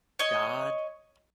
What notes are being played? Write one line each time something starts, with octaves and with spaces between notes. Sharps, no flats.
C#5 D#5